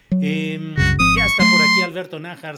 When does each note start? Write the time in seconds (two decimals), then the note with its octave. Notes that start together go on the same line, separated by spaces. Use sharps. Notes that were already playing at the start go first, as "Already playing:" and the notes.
0.12 F#3
0.77 C2 F#2 C#3 F#4
0.99 G#1 F3 C4 D#6
1.17 C#6
1.39 F#3 A3 C6